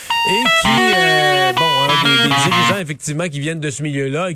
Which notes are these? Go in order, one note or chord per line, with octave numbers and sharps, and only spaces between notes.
A#5
E5
C3
F#4
F#4
B4
E3
A#3
C#3
A#2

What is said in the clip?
et qui, euh, bon, hein, des, des dirigeants, effectivement, qui viennent de ce milieu-là et